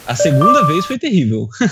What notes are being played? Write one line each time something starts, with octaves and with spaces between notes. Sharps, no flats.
D5
D6